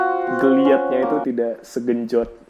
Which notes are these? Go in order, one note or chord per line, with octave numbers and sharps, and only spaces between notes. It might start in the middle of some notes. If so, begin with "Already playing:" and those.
Already playing: C4 F4 F#4
C4
C#4
A#3